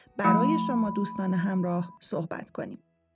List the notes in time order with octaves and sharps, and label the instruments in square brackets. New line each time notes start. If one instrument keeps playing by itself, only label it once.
[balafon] F3 A3 E4 [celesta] B5